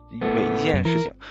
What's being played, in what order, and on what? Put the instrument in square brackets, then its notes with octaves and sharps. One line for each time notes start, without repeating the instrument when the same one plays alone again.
[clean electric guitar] A2 A3 B3
[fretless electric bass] F#2
[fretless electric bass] E3 [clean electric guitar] A#4